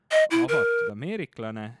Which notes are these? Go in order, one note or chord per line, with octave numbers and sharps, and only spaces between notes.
D#5
E4
A#4